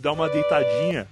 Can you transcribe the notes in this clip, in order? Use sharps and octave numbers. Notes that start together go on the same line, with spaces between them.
B4 D5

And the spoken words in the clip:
dar uma deitadinha